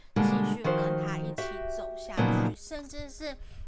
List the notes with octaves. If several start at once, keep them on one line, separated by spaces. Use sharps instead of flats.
B2 D3 G3 G#3 A#3
D#3 F3 F#4 C5
F#4 G4 E5
A#2 C#3 F3 F#3 B3 D#4